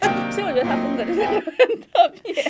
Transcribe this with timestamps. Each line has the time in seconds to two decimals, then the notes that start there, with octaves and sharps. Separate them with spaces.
0.03 C3 D#3 F#3 A#3 D4 G5
0.64 A#2 F#3 A3 C4 D#4
1.20 G#5
1.25 F#3 B3 E4 G5